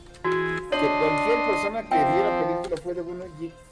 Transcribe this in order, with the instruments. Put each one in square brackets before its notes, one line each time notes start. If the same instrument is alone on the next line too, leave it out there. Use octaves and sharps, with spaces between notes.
[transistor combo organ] E3 G#4 [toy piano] F#4
[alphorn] D4 [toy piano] C#5 [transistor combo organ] D#5 C6
[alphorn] F3 [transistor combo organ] C4 [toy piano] E5 G5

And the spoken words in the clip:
que cualquier persona que viera la película fuera bueno, oye,